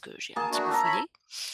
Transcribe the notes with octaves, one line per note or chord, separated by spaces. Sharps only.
A#3 G#4 A5
A3 D4 F#4
A4 A#5
C#5 E5 B5